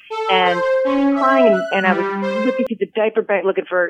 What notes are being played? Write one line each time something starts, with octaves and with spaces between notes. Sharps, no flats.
A4
C5
C#4
E5
F#6
G3
C5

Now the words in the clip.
and she was crying and, and I was whipping through the diaper bag looking for